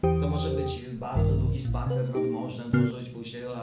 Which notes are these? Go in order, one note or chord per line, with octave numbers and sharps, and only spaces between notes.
E2 E3 G4 C5 G5 D#6
A#1 G2 D#3 A#4
A1 A#2
C3 B4
D#4 G4
A2 C#3 B3 F#4 F6 C7